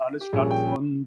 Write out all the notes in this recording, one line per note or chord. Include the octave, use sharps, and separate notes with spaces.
G4
A#1 A#2 G3 C#4 G#4
G5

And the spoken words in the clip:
alles statt von